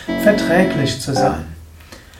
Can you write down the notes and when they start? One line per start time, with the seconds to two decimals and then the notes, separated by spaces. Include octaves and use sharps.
0.08 F#1 E4
1.16 G2 C5 F#5 G5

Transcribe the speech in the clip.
verträglich zu sein.